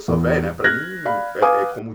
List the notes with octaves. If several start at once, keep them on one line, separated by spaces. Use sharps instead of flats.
E2
F6 F#6 G#6 A#6
D5 F5 B5
B4 F5 G#5 D6 D#6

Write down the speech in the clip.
sou velho, né? Pra mim, é, é, como